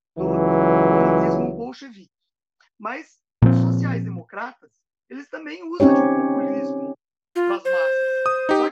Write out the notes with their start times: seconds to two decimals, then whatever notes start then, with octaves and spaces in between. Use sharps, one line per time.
0.19 C#2 E3 F#3
3.42 A#2 F3 C4
5.80 C4 C#4 D#4 G4 C#5
7.36 F4
7.65 C5
8.26 D#6
8.49 D#4 G4